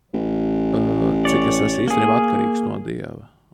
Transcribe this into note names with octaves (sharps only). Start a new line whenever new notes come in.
A1
C#5 D5
A#3 G#4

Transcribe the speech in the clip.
uh, cik es esmu īstenībā atkarīgs no Dieva.